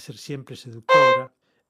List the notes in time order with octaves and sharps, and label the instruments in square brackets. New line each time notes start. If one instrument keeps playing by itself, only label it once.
[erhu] C5